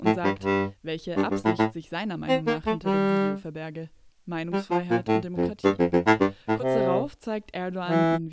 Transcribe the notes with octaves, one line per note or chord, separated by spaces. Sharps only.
A2
G2
G2
G2
G2
A2
A2
C4
A#3
A3
G3
G3
F3
A#2
A2
F2
G2
F2
F2
A2
G2
A2
C3
E3